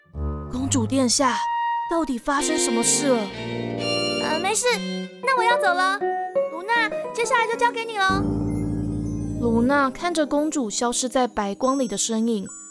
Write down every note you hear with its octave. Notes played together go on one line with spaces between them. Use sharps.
D2
G#2
A#5
C4 F4 A#4
D3 G3 A#3
A#1 G2 A#2 A3 A#4
D5 F6
F#3 C5
B4
F#4
D5
C#4
F#4
C#5
D#4
D#5
B4
A4
B4
C#4
A1 G2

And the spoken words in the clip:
公主殿下，到底发生什么事了？呃，没事，那我要走了。卢娜，接下来就交给你了。卢娜看着公主消失在白光里的身影，